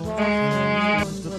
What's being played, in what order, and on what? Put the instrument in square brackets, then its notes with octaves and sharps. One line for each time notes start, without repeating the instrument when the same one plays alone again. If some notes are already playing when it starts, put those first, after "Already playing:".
[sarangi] G#3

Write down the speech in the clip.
Wochen unsere